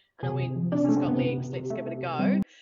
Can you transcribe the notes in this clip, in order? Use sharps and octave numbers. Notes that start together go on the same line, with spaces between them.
C3 G#4
C3
F3
C3 D4
A3 C#4
C4
C3 B3
C3
C3
C3
A3
C3
C3
G3 C4